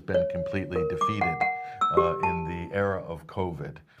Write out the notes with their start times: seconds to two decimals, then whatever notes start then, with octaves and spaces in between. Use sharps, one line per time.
0.14 C#5
0.76 A#4
1.01 D6
1.21 F#5
1.41 F#5
1.81 E6
1.97 G4
2.23 A5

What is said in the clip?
been completely defeated uh, in the era of COVID.